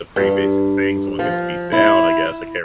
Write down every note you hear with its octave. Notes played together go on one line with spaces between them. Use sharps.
G2
F3
E4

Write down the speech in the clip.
a pretty basic thing. Someone gets beat down, I guess. I can't